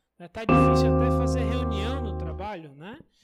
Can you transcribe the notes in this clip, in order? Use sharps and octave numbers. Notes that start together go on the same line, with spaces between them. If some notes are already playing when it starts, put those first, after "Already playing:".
D#2 C4 F#4 F5 D6 E7